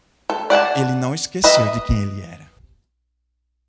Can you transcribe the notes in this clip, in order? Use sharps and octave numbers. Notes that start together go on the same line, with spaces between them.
A4
D5 F#5 G#5 A5
B4 D#5 E5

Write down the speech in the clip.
ele não esqueceu de quem ele era.